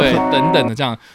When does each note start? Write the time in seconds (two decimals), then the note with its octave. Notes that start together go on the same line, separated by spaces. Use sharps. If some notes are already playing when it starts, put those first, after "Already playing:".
Already playing: C3 D#4
0.16 F#3 F#4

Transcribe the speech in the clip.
对等等的这样，